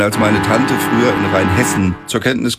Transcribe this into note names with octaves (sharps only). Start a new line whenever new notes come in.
G#2 D3 E3 G3